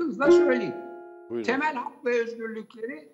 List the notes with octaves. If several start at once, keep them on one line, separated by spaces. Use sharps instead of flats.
F4 F#4 G#4 E5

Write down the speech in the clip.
hızlı söyleyeyim. Buyurun. Temel hak ve özgürlükleri